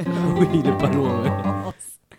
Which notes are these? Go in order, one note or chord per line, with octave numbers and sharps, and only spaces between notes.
F3 C#4
F4
G2
G4
G#3 F4
G2 G4
E4
G2
F4
G2
C#5
G2
G2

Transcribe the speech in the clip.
oui, il est pas loin, ouais.